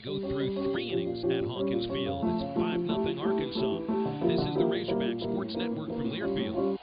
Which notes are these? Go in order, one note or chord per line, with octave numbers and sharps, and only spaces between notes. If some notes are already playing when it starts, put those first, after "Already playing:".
G3
C#4 G4
G3
C#4 G4
A#2
F3 C#4 G4
A#2
F3 C#4 G4
A#2
G3 C#4
A#2
G3 C#4
C#3
F3 A3
C#3
F3 A3
F3
A3 E4 G4
F3
A3 E4 G4
E3
A3 E4 G4
E3
A3 E4 G4
D3
F3 A#3 E4 G4
D3
F3 A#3 E4 G4
A#2
G3 A#3 E4
A#2
G3 A#3 E4
A2
E3 A#3
A2
E3 A#3
A2
G3 C#4 F4
A2
G3 C#4 F4